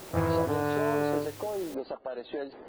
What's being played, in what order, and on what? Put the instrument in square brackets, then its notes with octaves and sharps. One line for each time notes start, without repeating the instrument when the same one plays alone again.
[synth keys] F2 G#2 D#3 [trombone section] E3
[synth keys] G#2 [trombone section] D3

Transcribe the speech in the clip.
Salió el sol, se secó y desapareció.